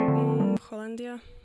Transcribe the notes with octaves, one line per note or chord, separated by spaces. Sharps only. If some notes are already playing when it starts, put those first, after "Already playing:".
Already playing: F3 A3 C4 D4
D3
G3